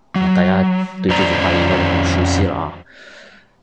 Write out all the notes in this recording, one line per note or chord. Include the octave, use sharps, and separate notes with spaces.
F#3
F2 C#4 C5 D5 A#5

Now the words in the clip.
啊，大家对这句话应该是很熟悉了啊。